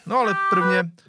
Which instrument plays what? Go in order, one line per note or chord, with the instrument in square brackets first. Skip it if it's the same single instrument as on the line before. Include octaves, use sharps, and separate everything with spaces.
[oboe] G4
B4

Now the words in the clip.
No ale prvně